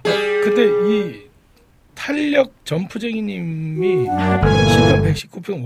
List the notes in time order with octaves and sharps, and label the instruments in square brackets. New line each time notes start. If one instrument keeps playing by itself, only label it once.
[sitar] G3 G#4
[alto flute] F#4
[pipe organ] F#2 D4 [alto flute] F#5
[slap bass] G1 [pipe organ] A#2 E3 G#5 [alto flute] A4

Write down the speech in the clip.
아, 근데 이 탄력 점프쟁이님이 네. 시편 119편